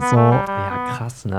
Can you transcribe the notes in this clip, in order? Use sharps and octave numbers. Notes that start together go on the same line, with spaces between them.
B3
A3
G3
G3
B3